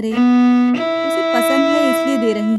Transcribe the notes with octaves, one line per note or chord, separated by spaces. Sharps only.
B3
E4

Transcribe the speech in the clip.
रे। उसे पसंद है इसलिए दे रही